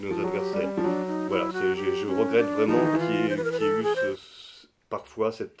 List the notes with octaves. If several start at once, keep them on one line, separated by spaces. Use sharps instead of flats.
F3 G#4
F#3
G#4
G4
G3
C#4
F3 C#4
F#3 D4
D#4
E4
F#4
G4
C#4
D4
F3 D#4
E3
D#3
E3
F4
C5
B4
A#4
B4
A4
G#4
C5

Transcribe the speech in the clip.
de nos adversaires. Voilà, j'ai- je regrette vraiment qu'il y qu'il y ait eu ce- ce- parfois cette,